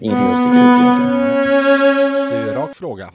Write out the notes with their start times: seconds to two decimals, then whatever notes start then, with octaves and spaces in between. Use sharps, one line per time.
0.10 B3
0.51 B3
0.94 C#4